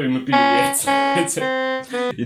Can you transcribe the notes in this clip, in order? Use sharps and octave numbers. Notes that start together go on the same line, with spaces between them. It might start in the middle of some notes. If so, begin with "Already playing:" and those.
C#4
C#4
C4
B3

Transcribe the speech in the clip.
и мы пили яйца. И